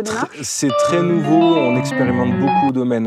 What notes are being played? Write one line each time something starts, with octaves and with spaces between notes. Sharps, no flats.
D5
D3
G#3
F4
E4
D4
C#3
C4
G2
F#3
G#5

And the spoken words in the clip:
tr- démarche c'est très nouveau, on expérimente beaucoup au domaine.